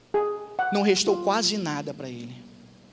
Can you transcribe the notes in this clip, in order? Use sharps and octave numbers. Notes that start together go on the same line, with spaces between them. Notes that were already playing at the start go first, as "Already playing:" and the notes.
G#4
F#5
F4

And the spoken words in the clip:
não restou quase nada para ele.